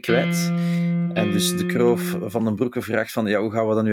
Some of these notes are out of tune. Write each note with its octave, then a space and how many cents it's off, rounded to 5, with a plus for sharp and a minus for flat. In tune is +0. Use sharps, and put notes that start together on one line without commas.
F3 -30
F3 +30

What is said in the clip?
kwijt. En dus de kroof van den Broeke vraagt van, ja, hoe gaan we dat nu